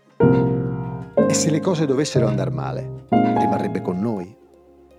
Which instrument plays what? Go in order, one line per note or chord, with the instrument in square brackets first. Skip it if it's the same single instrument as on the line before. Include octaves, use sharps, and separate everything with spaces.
[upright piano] C2 A#2 F3 C4 [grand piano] A#4
[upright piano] G#2 D#3 A#3 C#4 [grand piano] C5
[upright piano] C2 C3 D#3 [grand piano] D#5
[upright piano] A#2 G#3 C4 D#4 [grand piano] F5
[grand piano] G#5